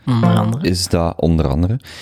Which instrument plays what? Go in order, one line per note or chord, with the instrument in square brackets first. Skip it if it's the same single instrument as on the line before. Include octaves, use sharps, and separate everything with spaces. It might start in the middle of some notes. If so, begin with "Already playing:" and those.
[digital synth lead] F3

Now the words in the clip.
Onder andere. Is dat onder andere,